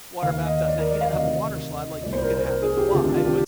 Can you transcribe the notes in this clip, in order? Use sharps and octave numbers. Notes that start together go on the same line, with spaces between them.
D#2 D#3 F5
D#5
D5
A#4
D5
F5
D2 C3 D#3 D#5
C2 A#2 D5
C5
A#4
C5
A#4
G#4
G4
D2 C3 D#3 F4
D4
F4
G4